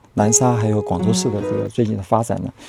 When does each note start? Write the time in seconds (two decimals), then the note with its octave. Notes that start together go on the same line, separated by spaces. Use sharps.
0.20 G#4
0.99 F#3
1.41 D#4 A#4 B4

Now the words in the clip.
南沙还有广州市的这个最近的发展呢，